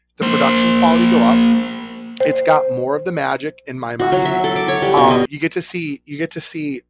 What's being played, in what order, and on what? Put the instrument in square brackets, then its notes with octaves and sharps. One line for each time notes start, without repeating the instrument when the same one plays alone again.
[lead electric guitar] A#3 C5
[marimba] C5
[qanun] F#4
F#3
E5
A4
D6
C#5
G3
B2
D#5